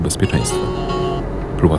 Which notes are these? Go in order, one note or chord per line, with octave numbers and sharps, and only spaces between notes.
C#5
A#4
G#4
F#3 C#4 F#4
C#3
C#4 F#4
C#3